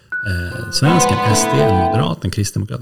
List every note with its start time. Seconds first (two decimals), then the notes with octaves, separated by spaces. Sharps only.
0.12 F#6
0.51 F3
0.85 G#2 F3 B3 D4 F#5 C6
1.28 A2 D3 E4
1.58 A4 E5 G5